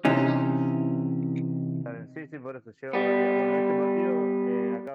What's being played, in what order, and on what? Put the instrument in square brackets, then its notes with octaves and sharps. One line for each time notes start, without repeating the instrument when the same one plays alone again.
[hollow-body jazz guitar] C3 E3 C#4 D#4
[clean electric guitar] G3 B3